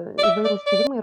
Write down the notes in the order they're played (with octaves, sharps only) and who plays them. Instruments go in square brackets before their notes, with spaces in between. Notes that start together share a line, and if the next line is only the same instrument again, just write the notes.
[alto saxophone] D5
E5
D5
D5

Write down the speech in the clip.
įvairūs tyrimai